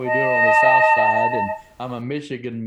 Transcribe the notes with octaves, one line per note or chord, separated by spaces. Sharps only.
D#5 A5